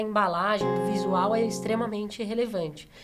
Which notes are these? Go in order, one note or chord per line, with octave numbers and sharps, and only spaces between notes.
C3 F#3 C4 G#4 C5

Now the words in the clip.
embalagem, do visual, é extremamente relevante.